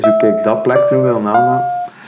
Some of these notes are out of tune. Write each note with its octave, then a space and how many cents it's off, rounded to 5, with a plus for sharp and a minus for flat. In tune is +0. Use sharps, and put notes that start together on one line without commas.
E5 -15
D5 -5
F5 +30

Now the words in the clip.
Zo kijk, dat plektrum wil namaken.